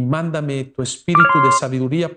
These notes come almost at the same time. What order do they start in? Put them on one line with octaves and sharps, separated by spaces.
D6 F6 C#5 C6